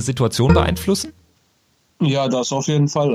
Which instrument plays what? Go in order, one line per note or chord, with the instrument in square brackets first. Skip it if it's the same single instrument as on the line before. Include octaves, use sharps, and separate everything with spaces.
[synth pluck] E2 F3 A#4 D#7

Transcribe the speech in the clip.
Situation beeinflussen? Ja, das auf jeden Fall.